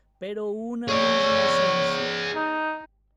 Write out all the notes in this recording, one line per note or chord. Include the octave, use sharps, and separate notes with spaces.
G#4 C#5 D5
D#4